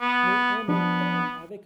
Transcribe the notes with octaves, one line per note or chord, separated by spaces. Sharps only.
B3
F3 B3 D4